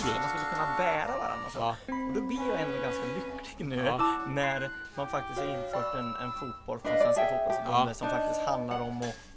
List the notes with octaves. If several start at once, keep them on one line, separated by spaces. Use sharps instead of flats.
D4 F#4 A4 F5 C#6
D5 A#5
C4 B5
C#4 B4
E4 F#5 A5 D6 E6
C6 F#6 C7
G4
F#4 C#5 F5
D5 G5 B5 C#6 E6
D4 B4 D#5 F5
D5
G#4 E5 G5
G4
D4 D#4
F#5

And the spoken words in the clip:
monster. Man skulle kunna bära varandra. Och, så. Ja. och då blir jag ändå ganska lycklig nu Ja. när man faktiskt har infört en, en fotboll från Svenska Fotbollförbundet Ja. som faktiskt handlar om att